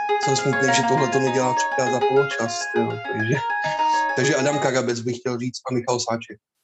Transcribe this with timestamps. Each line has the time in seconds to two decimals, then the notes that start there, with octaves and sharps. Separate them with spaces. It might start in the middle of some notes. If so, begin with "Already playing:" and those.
Already playing: G#5
0.09 G#4
0.23 G#4
0.38 F5
0.53 C#5
0.68 A#3
0.83 A#3
0.97 F4
1.12 G#5
1.27 D#4
1.42 D#4
1.57 C#5
1.71 G#5
1.86 G#4
2.01 G#4
2.16 F5
2.31 C#5
2.46 F4
2.61 G#5
2.76 G#4
2.90 F5
3.05 C#4
3.19 G#5
3.35 A#4
3.50 G#5
3.64 D#4
3.79 D#4
3.93 C#5
4.09 G#5
4.23 G#4
4.38 G#4
4.53 D#5